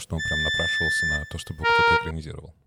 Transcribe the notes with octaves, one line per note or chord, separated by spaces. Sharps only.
A6
A#4